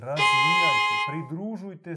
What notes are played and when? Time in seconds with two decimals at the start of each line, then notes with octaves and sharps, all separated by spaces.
0.17 G#4 C6